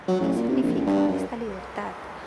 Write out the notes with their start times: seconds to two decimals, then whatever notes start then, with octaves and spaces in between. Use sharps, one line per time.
0.08 F#3
0.21 A1
0.36 A#2
0.49 C3
0.63 A#1
0.75 A1
0.87 G2
1.08 F#2